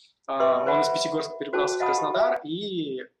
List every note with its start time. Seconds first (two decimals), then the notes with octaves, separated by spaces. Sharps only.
0.39 G4 B4 D#5 E5 C6 C#6
0.66 B4 C5 D5 E5 F#5 B5
1.53 F#4 C5 G5 A5
1.80 D#5 F5 F#5 A5 B5 D#6
1.98 G4
2.14 E5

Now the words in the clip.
он из Пятигорска перебрался в Краснодар, и